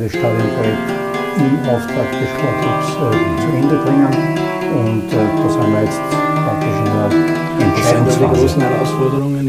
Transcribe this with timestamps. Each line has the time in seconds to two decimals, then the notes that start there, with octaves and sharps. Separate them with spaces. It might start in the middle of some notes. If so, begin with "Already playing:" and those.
0.13 F3 G#4
0.39 C3
0.64 A#3
0.89 G3
1.14 B3 G#4
1.39 B3
1.64 A#3
1.88 C3
2.12 C3
2.39 D#3
2.62 G3
2.88 G3
3.12 E3 F4
3.37 B3
3.62 G3
3.87 D#3
4.12 F#3 E4
4.36 F#3 E4
4.61 F#3
4.86 F#3
5.11 D#3 E4
5.37 G#3
5.62 C3
5.86 G3
6.11 D#3 D4
6.36 D#3
6.61 G3
6.86 B3
7.10 E3 E4
7.28 E4
7.35 E3
7.60 D#3 G4
7.85 D#3
8.09 F3
8.34 F3
8.60 D#3 G4
8.85 G#3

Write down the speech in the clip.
das Stadionprojekt im Auftrag des Sportclubs äh, mhm. zu Ende bringen. Und äh, da sind wir jetzt praktisch in der Entscheidungsphase. Was sind da die großen Herausforderungen?